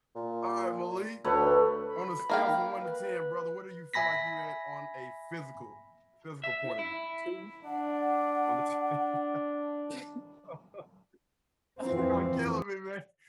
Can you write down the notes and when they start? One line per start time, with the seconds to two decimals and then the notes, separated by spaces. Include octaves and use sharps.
0.16 A#2
1.24 D2 A3 B4 C#5
1.87 B5
2.29 A#3 F5 G5
2.81 B4
3.94 E5 G#5 B5 A#6 B6
6.44 E5
6.79 E4
7.65 D4 F#5
11.83 F2 E3 F3 C4